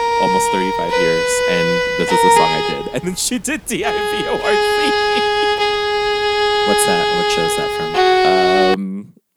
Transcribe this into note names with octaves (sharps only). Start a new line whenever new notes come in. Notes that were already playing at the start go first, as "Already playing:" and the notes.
Already playing: A#4
B4
A#4
G#4
G#4
G#4
G#4
F#4